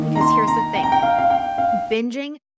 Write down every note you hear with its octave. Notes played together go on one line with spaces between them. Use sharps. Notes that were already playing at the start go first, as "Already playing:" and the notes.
Already playing: D#3 A#3 D#4
A#5
C6
A#5
G5
A#5
G5
F5
F5
G5
F5